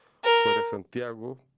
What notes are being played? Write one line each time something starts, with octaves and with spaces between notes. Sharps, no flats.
A#4